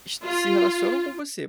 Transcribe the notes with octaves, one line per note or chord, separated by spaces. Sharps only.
F4